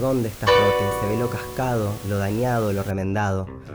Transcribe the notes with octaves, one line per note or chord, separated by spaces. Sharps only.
F#4 B4 D5 C#6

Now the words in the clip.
dónde estás rote, se ve lo cascado, lo dañado, lo remendado.